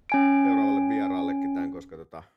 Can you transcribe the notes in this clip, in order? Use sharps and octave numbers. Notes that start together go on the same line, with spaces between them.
C#4 G#5 D7